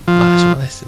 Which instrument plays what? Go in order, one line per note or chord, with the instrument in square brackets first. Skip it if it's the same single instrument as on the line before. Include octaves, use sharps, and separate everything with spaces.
[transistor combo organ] F3